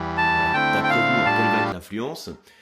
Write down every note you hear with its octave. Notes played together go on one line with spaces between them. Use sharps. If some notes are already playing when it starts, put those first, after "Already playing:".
Already playing: E2 E3 G3
A5
D3 A3 C4 E4 G5
G5
F5
A2 G3 D4 F4 A5